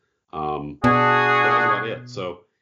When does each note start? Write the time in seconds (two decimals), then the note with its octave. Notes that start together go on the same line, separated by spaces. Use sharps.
0.84 B2 D4 F#4 G#4